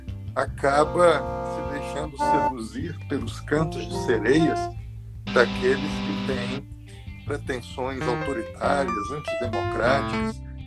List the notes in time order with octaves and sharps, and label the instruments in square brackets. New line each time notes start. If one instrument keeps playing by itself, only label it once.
[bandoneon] F3 A#3
[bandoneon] D#2 D4 [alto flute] A5
[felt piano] F3
F3 G3 A#5
[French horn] F4
[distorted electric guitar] B2 C4 [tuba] G3
[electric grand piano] D#3
C5
F#3
D6
E5
F4
A2
A3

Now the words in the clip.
acaba se deixando seduzir pelos cantos de sereias daqueles que têm pretensões autoritárias, antidemocráticas,